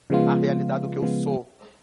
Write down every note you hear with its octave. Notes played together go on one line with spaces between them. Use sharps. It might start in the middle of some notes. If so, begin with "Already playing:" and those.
C#3 F3 G#3 B3 F4
C#3 F3 G#3 B3 F4